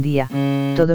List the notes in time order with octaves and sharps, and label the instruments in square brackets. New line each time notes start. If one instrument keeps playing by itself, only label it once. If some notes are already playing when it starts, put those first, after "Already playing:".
[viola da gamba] C#3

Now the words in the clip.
día, todo